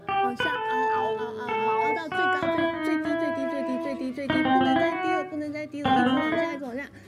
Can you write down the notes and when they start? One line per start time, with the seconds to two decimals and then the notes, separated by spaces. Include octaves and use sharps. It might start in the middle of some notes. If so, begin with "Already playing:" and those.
0.09 G4
0.40 B4
0.55 A4
1.49 A4
2.12 F#4
2.43 E4
2.58 E4
2.74 D#4
3.05 E4
4.30 D#4
4.45 C4
4.61 C4
4.76 E4
4.92 F#4
5.85 C4
5.96 B3
6.06 C4
6.17 D#4
6.32 E4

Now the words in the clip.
往下凹凹凹凹凹凹到最高最最低最低最低最低最低，不能再低了，不能再低了，一直往下，一直往下，